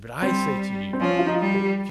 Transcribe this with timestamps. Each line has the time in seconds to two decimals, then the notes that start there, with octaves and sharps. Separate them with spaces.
0.22 G3 C4
0.93 C4
1.00 F3 C#4
1.19 F4
1.27 D#4
1.40 G3
1.54 G4